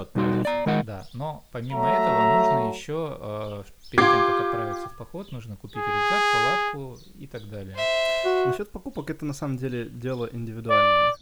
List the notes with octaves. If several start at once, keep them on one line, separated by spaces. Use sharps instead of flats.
B2 G3 D#4 F#4 C6
D5 A#5
D#3 G#3 A#4 D#5 F#5
F#3 A3 E5 A#5
F4 G4 D6 G#6 C7
G#4
C5 E5
F#4
D5